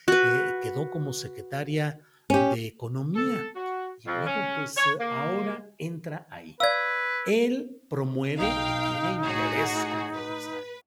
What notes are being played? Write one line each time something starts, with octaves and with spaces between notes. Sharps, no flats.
F#4 B4
C#4 G4
A4
F#4
F2
C#4
C#5
A#3
B4 D5 F5 E6 G#6
B1 D#4 F5 G5
A2 F#4 G#4
B4